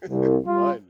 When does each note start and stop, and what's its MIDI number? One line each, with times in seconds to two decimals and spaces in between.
0.10 0.36 36
0.46 0.70 55
0.46 0.70 65